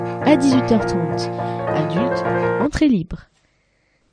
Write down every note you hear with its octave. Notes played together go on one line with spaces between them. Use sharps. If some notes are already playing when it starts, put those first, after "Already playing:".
Already playing: A#2 F3
A#2 F3
A#2 F3
A#2 F3 A#4
A#2 F3
A#2 F3
C#5
A2 F3 D#5
A2 F3 C#5
C5
A#2 F3 A#4
C5
A#4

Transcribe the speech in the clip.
à 18h30. Adultes, entrée libre.